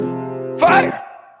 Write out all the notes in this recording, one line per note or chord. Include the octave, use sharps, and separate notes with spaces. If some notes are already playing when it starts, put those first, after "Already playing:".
Already playing: C3 F3 G#3
C3 F3 G#3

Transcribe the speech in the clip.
Fire.